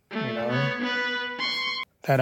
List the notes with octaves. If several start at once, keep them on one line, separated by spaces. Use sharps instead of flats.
A3
B3 C#5
B3 B4
C6 C#6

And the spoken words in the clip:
you know, that